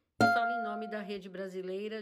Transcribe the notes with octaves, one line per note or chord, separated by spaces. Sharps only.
F5